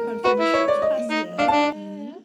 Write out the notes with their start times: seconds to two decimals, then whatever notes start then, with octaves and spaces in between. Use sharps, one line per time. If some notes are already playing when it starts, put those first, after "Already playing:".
Already playing: A#4
0.25 F#4 B4
0.40 E4
0.54 C#5
0.68 D5
0.82 D#5
1.11 D#4
1.39 D4 F5
1.48 A5
1.53 D4